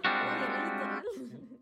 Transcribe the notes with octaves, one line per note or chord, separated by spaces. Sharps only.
G3 G#3 C4 D4 F4 F#4